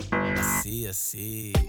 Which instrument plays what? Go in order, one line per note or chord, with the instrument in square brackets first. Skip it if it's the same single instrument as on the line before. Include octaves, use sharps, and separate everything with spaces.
[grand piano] G1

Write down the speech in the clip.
I see.